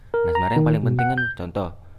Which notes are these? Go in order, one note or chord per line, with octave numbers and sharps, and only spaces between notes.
A#4
A#5
D#3
B2
F#5
G6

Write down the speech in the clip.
Nah sebenarnya yang paling penting kan contoh